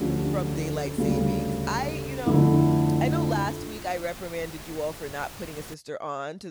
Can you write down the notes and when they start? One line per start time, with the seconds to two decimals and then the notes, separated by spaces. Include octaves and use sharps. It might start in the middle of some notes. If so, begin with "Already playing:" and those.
Already playing: D2 D3 F3 C#4 G4
0.98 D2 C#3 G3
2.26 F2 D3 A3 E4